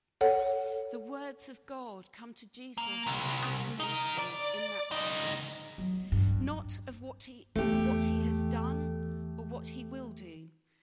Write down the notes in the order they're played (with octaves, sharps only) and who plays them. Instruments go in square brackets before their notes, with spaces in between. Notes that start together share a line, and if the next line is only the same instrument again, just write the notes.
[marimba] A4 C#5 F#5
[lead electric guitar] A#3
C2
D#4 A#4
D5
C#2 D#4
[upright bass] F#3
G2
[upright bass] E2 [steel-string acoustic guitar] A3 G4